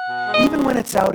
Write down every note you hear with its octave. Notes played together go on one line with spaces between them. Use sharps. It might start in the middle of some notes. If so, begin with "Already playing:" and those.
Already playing: F#5
B2
G#3
D#5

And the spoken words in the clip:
even when it's out